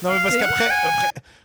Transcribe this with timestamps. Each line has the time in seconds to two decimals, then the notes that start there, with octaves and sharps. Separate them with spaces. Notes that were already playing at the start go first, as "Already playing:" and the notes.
0.08 F5
0.40 F#5
0.70 G#5